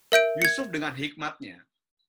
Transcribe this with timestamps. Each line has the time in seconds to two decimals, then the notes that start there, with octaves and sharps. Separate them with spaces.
0.12 A#4 E5 G6 D7
0.42 G#6 C#7